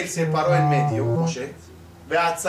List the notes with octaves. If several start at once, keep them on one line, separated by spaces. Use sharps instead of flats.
E3
D#3
D3
A2
A#2
E3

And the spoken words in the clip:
él se paró en medio, Moshe,